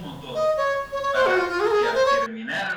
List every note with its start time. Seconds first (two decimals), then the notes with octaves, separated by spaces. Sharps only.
0.35 D#5
0.57 C#5
0.92 C#5
1.03 C#5
1.15 C5
1.26 F#4
1.37 F4
1.49 F4
1.60 G#4
1.66 A#4
1.71 G#4
1.82 A#4
1.95 C5
2.06 C#5